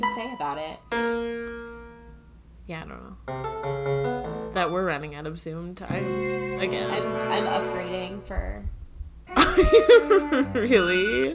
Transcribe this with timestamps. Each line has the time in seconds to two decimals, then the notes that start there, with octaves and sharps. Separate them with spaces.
0.03 B5
0.92 A#3
3.28 C3
3.44 A4
3.64 C#3
3.86 C#3
4.04 B3
4.25 A1
4.56 D6
5.90 C3 G#3 A#3 F#4 C5
6.63 B2 A3 D5
9.28 F#4
9.58 D#5
9.96 D4
10.44 G2
10.76 F#6